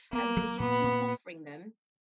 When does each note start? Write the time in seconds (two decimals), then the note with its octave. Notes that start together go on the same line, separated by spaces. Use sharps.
0.12 A#3 B3
0.37 F#3
0.60 A#2 B3
0.84 A#2